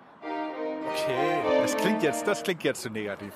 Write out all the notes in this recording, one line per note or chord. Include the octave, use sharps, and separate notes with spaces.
D#4 G4 A#4 F5
C4 D#4 A#4
D#4 G4 A#4 D#5
F4 C5 G5
C4 D#4 A4 D5
A3 D#4 A4
A#3 D#4 A#4 D5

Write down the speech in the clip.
Okay. Das klingt jetzt, das klingt jetzt zu negativ.